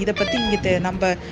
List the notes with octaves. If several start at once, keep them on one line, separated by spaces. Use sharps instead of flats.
D5
E5
G#5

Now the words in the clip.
இதை பற்றி இங்கே நம்ம